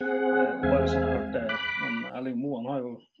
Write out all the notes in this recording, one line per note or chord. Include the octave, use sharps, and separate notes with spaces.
C4 G#4 F#5
E2 G#3 C4 E5 F5 G#5
B5 D6 F#6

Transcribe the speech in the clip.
Og bare sånn jeg hørte Erling Moe, han har jo